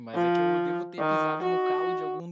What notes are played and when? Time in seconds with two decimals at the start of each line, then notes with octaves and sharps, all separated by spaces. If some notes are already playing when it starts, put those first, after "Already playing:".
0.14 F3
0.98 D#3
1.42 F#4